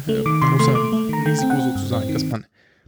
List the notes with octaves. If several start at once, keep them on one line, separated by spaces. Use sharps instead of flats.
A3
D#3 D6
C3 C6
A3 C6
A3 D6
A3
D#3 A#5
A3 G5
G5
C4
F#5
C4
G2
C4
D#3